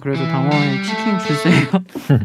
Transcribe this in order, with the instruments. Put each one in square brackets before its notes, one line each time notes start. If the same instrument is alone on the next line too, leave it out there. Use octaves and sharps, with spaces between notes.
[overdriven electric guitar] E3
G3
A3
A3